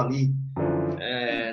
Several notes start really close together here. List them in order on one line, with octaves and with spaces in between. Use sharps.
F#2 D3 F3 E3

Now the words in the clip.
ali, é,